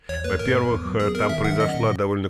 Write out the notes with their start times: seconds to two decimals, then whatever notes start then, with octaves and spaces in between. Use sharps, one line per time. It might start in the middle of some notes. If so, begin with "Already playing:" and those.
0.09 E2 C#5
0.24 A#3 B4
0.39 G#2 A#4
0.55 B3
0.69 E2
0.85 F#3
1.00 B3 G#4
1.15 B3 A#4
1.29 D#3 E5
1.44 F#3 F#5
1.60 C#4 D#5
1.74 A#2